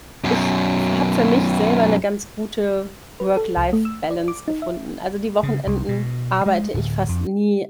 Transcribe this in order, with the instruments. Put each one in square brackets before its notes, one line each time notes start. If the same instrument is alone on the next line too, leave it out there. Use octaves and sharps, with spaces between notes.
[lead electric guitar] F#2 B2
[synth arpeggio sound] B4
A4
C2
A3
E6
D5
D6
D#4
E5
[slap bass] C#3
C2
B2
G#3
D1
F2